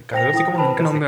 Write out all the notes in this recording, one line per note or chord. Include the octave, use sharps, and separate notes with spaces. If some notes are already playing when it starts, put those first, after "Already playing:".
C5 G5 A#6 F7
E4 G5 D#6
B4 C5 A5 B5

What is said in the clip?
Algo así como nunca No se me